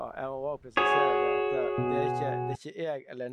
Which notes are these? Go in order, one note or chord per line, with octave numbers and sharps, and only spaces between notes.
F#4 G#4 C#5 D#6
B2